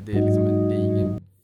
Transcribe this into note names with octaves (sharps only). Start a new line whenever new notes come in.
G#2 F#3 D#4